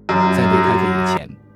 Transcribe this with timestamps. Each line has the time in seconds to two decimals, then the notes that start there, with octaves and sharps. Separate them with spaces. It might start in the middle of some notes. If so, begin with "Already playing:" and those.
0.09 F#2
0.53 F#3